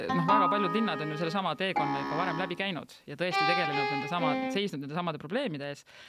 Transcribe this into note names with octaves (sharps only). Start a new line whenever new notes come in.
C4
C#4 A5 B5 D#6
G#3
C#2 D#4 F#5 G#5
G4
G#4
C4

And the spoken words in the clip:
noh, väga paljud linnad on ju sellesama teekonna juba varem läbi käinud ja tõesti tegelenud nende sama, seisnud nende samade probleemide ees.